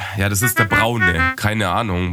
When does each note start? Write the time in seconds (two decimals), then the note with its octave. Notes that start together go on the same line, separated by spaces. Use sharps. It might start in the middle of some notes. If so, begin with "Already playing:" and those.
0.42 F#4
0.57 E4
0.71 D4
1.00 F#4
1.19 C4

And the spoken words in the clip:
ja, das ist der Braune, keine Ahnung.